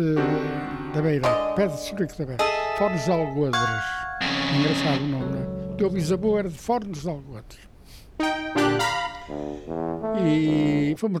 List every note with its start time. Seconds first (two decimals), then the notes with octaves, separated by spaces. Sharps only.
0.16 D#3 C4 D4 F#4 G4
1.23 D3 G#3 D#5
2.39 G#4 A4 D#5 E5
3.53 F5 F#5 C#6 G#6
4.21 F2 C#3
5.19 G#1 C#2 C#3 F#3 A4 C#5
8.20 D#4 G5
8.55 A#2 D3 D4 G4 F#6
8.79 F5 A#5 B5
9.29 D2
9.67 E2
10.02 A3
10.45 C#2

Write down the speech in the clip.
de- da Beira, pé de Surique da Beira, Fornos de Algodres. É engraçado o nome, não é? O teu bisavô era de Fornos de Algodres. E fomos